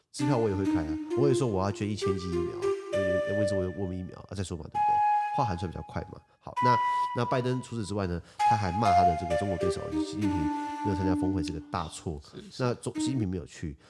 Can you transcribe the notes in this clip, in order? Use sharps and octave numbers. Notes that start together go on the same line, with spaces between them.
D4
D#4
F4
G4
F4
G4
D5
G#5
B5
G#5
F5
D5
G4
D#4
D#4
D4
D#4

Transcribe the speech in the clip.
支票我也会开啊，我也说我要捐一千剂疫苗啊，要不要问说我有我们疫苗啊，再说嘛，对不对？话喊出来比较快嘛。好，那那拜登除此之外呢，他还骂他的这个中国对手习近平没有参加峰会，这个大错。那中习近平没有去，